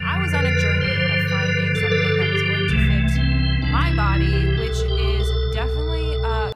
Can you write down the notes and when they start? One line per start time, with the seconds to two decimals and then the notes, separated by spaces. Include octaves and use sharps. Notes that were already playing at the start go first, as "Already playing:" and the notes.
Already playing: F2 D3 F3
0.34 B4
0.81 G2 D3 F3 C5
1.27 B4
1.75 G2 D3 F3 A4
1.91 B4
1.98 A4
2.22 G4
2.46 G4
2.68 C2 C3 E3 A3
2.93 A3
3.15 C4
3.39 C4
3.62 C2 C3 E3 D4
3.86 E4
4.09 E4
4.33 G4
4.47 G4
4.57 C2 B2 A4
4.88 G4
5.20 A4
5.51 C2 B2